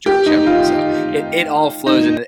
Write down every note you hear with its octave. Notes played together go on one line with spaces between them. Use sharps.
G4
D#4
F4
D#4